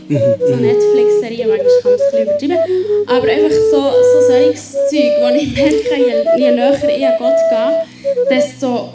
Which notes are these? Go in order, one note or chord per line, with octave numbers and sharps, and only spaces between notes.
D5
C#5
B4
G#4
B4
A4
C#5
B4
B4
C#5
C#5
D5
E5
F#4
A4
G#4
B4
A4
G#4
A4
C#5
B4
C#5
D5
C#5
A4
B4
B4
D5
E5
D5
C#5
D5
E5
E5
C#5
B4
C#5
D5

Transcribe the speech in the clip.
Mhm. So mhm. Netflix-Serien, manchmal kann man es ein bisschen übertreiben. Aber einfach so, so solches Zeug, wo ich merke, je, je näher ich an Gott gehe, desto